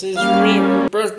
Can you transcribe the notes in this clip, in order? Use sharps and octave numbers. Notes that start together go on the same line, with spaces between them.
G3 A#3 C#4 F5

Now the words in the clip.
his birth